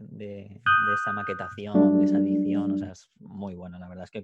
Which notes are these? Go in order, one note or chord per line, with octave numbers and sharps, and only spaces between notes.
D#6 F#6 G6
F#3 G3 A3 D4